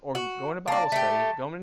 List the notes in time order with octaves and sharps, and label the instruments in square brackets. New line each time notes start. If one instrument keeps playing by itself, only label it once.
[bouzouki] F#4
[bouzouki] A#3 D4 [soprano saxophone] A5
[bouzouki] A3 G4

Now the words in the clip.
or going to Bible study, going